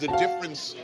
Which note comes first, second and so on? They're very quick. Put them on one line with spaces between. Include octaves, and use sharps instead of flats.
A5 F#4 F5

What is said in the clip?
the difference